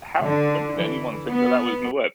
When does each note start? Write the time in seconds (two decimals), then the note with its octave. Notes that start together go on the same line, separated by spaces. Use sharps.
0.21 D3
0.75 E3
1.29 B3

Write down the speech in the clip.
How? When did anyone think that that was going to work?